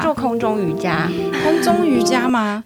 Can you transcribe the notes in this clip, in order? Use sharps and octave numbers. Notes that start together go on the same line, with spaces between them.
A#3
G4
E4
F3
G4
G4
G#3
F4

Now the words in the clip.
做空中瑜伽，空中瑜伽吗？